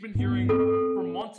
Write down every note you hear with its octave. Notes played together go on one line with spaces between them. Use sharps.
G#2 B3
C4 A4